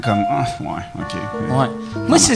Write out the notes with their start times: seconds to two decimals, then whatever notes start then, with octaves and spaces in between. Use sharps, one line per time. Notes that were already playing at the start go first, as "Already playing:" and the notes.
0.04 F5
1.00 D4 F#4 D5
1.33 A3 A#4
1.92 G#2 E4 A#4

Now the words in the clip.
comme. Ah, ouais, OK. Ouais. Moi, c'est